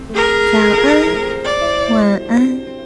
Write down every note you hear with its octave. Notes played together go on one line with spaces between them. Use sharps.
G#4 A#4
D5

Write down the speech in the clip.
早安。晚安